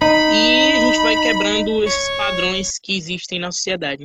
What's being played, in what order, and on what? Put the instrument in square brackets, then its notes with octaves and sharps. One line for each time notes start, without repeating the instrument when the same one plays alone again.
[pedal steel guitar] D#4 [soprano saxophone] B5
[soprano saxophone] C#5